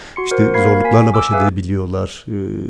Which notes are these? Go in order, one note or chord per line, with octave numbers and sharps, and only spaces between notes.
F#4 C6 C#7
F#4 A#4 C5
A#3 A#4 F5 B5 G#6 C7
G#5 B6
D6 E6
G#4 B4 E5 F5 G#5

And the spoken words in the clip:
İşte zorluklarla baş edebiliyorlar e,